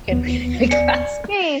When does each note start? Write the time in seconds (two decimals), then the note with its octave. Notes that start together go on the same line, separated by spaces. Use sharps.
0.08 D#2 B3
0.70 D5 G#5 C#7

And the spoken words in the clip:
que no es el caso. Sí,